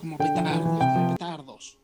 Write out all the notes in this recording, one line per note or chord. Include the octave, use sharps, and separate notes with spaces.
D3 G5
F3
E3
E3
C3 G5
F3